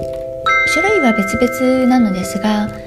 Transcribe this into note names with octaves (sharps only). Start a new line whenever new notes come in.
E6 G6 C7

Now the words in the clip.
種類は別々なのですが